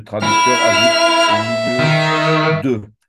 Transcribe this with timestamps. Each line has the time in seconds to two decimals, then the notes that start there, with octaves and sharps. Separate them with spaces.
0.23 E4 F6
1.32 E5
1.79 D#3